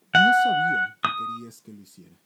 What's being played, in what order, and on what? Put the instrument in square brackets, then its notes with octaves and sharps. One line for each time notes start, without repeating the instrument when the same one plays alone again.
[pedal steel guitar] F#5
D#6